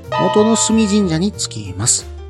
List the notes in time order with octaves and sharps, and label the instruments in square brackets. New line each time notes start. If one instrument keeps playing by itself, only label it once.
[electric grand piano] D#5 A5 B5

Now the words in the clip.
元の隅神社に着きます。